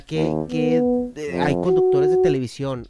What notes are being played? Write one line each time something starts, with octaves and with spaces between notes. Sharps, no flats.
D#2
B3
F2
F#4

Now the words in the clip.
que, que eh, hay conductores de televisión,